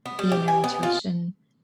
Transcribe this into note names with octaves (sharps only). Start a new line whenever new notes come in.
B3
G3
G4
G#5
B3
F4